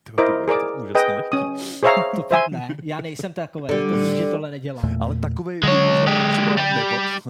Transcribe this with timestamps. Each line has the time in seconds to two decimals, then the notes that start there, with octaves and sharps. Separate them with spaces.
0.18 E4 A#4 C5 D#5 D6
0.48 G#4 A#4 D5 D6
0.95 G#4 B4 D#5 G5
1.32 C#4 D#6
1.83 G#4 C5 C#5 E5 F5 A#5
2.31 C5 E5 G#5 C6
3.69 D3 G3
4.83 E2 A#2 A3
5.63 D3 F#3 G#3 C#5
6.07 G#3 G4
6.57 G3 G4